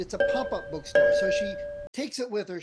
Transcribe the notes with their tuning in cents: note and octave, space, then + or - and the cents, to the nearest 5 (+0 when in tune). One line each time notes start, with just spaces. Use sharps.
C#5 +40
D5 -15